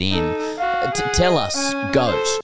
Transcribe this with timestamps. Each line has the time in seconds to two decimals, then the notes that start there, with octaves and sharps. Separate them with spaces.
0.11 D#4 A4
0.58 F#4 F5
0.95 G#4 F#5
1.25 D#5
1.55 C#4 G#5
2.07 A4 C5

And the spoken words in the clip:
in. Uh, T- tell us, Goat,